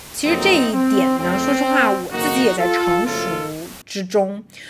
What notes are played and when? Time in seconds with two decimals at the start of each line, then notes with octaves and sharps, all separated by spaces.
0.24 F2 C#3 F#3 A#3 C4 D#4
0.71 C4
1.17 F2 C#3 A3 C4
2.11 F#1 F2 D#3 A#3 D#4 F#4
2.58 F4 A4
3.05 F#1 F#2 F3 A3 F4 A4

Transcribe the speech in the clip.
其实这一点呢，说实话，我自己也在成熟之中。